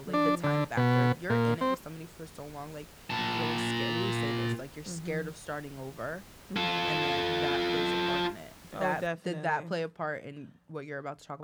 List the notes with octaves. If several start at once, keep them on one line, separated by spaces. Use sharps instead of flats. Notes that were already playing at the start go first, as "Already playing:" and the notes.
D4
D3
B2
A#2
C4
A#2 A5
F4 A4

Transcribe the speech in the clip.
Like the mm-hmm. time factor. If you're in it with somebody for so long, like you're always scared. We always say this, like you're mm-hmm. scared of starting over, mm-hmm. and like that plays a part in it. Did Oh, that, Did that play a part in what you're about to talk oh,